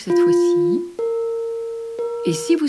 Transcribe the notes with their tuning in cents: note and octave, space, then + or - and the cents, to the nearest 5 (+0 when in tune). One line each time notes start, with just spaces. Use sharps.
F4 -5
A#4 -25
A#4 +15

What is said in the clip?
cette fois-ci. Et si vous